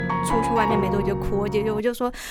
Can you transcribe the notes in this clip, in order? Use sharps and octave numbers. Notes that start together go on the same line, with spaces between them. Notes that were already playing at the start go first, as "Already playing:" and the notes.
Already playing: F#1 F2 F3 A#3 G#6 B6
A#5 C#6
C#2 C#3 F3 A#3 G#5 B5
G#5 B5
A#5 C#6
C#2 B2 F#3 A#3 A#5 C#6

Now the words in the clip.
出去外面没多久就哭，我姐就我就说，